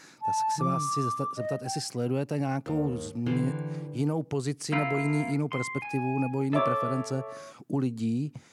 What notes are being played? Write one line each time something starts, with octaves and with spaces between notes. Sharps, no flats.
A5
D6
D#5
G5
D#2
D3 E3 G3 C5
A#3 E4 F4
C6
G#5
A4 C#5 E5 D6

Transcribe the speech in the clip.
Tak se vás hmm. chci zeptat, jestli sledujete nějakou změ, jinou pozici nebo jiný, jinou perspektivu nebo jiný preference u lidí,